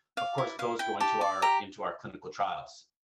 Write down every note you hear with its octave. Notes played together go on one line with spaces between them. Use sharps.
D5 F5
E4
E4 F5
E4 G5
G4 A5
D5
G4 A#5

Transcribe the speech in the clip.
of course, those go into our into our clinical trials.